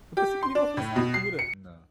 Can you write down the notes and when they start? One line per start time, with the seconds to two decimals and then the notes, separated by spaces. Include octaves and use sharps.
0.17 G4
0.43 C6
0.55 D4
0.77 A2
0.96 B2
1.14 C7
1.39 C#7